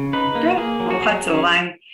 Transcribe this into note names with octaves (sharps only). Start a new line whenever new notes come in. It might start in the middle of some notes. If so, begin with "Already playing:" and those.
Already playing: C#3
D#4 B4
A#3
A#3 G#4
F#3
F#4
F#3 G#4
C#4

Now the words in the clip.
כן, ארוחת צהריים,